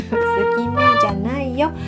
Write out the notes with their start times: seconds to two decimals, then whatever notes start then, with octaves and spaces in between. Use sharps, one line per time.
0.13 A#4
0.77 D5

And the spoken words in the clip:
隙間じゃないよ。